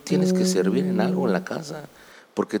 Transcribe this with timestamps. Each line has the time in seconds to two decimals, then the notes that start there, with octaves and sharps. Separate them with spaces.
0.11 F#3
0.57 F#3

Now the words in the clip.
tienes que servir en algo en la casa, porque